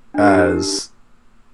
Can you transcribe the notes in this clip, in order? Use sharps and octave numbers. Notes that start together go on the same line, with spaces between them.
D4
A#4
G4
D#4
A#4